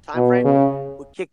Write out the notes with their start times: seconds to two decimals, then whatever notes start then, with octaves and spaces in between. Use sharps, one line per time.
0.16 B2
0.45 C#3